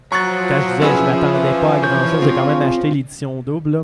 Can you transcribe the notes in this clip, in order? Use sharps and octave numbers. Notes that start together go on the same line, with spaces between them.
F3 F#3 A#5 C#6 F#6 A6
C#4 E4 G#4 B4 E6
E3
E3 C#5 G6
C4 F4 F5